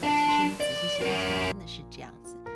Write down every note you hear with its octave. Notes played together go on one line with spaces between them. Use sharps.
D4 A5
D5
C#4 A#4